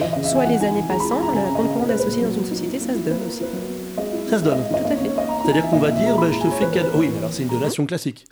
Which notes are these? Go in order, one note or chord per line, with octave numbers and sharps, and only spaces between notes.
E3 D#5
D#5
C#3
E5
E3 G#5
E3 F#5
D#4 G#5
E3
G#3 A#5
B5
E4
B5
E4 A#5
C#3 G#5
A#5
C#4
D#5
C#3
A#2 A#4
B4
G#3
B4
A#2
F#3
B3
D#4
E4
A#3
E4
A#3 B4
A#4
E4
E4 B4
F#3
B3
B3
G#3 D#5
E4
E4
G#3 E5
D#5
G#3
D#3 D#5
A#3 D#5
C#5
C#4
C#5
A#3 D#5
B3 A#5
A#5
D#4
G#5
E3 E5
A#2 D#5
E5
A#2
E5
G#3 A#5
E4 B5
A#5
E4
G#5
E4 C#5
E3 B4
A#4
E3
B4
A#3 C#5
E3
E3
E3
G#3 A#5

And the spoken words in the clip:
soit les années passant, le compte courant d'associé dans une société, ça se donne aussi. Ça se donne. Tout à fait. C'est-à-dire qu'on va dire, ben, je te fais cadeau. Oui, mais alors c'est une donation classique.